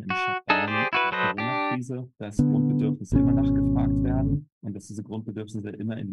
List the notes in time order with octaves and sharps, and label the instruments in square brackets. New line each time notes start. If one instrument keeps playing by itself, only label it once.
[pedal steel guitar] F#4
D4 D#4 G#4 A4
G4 G#4 C5 D5
E4 F#4 B4
F#3 A4 B4 C5 D#5
D4 G4
[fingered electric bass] D3 B3
G#1 B2 D3 C#4